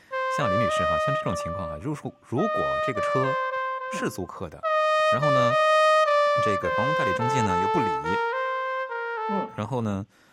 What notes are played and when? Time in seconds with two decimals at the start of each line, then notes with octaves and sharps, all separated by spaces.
0.12 C5
0.41 D5
0.69 D#5
1.25 D5
2.38 D#5
2.96 D5
3.24 C5
3.52 C5
3.80 C5
4.64 D#5
5.22 D5
5.50 D#5
6.06 D5
6.64 C5
7.19 A4
7.48 A4
8.04 A#4
8.33 C5
8.90 A#4
9.17 A4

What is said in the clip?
像林女士哈，像这种情况哈，如果如果这个车是租客的，然后呢，这个房屋代理中介呢又不理，嗯，然后呢，